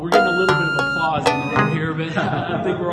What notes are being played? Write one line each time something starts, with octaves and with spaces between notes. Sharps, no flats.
D#3 B3 F5 F6
D3 E3 D4
C#4
B3 D4 E5 D#6
C3 G#3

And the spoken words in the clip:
We're getting a little bit of applause in the room here, but I think we're